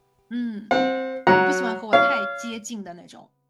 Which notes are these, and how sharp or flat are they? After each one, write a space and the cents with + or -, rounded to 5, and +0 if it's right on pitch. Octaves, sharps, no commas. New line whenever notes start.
C4 +5 F#5 -35
F#3 +5 F#5 -5 A#5 +10
C#5 +25 F5 -15